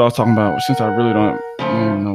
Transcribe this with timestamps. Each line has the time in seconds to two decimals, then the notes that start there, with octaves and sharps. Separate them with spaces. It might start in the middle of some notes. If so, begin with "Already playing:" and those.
0.21 F#5
0.66 A#4
1.59 C#3 F3 A3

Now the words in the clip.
I was talking about. Since I really don't, I don't even know